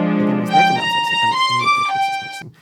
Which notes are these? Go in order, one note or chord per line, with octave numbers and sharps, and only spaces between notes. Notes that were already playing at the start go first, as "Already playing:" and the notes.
Already playing: F3 G#3 D4
G5
A#5
A#5
C6
D6
G5